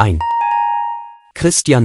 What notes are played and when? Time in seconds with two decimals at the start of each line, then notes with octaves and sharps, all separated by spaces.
0.21 A#5
0.31 A#5
0.41 G#5
0.51 A#5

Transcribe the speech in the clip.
ein. Christian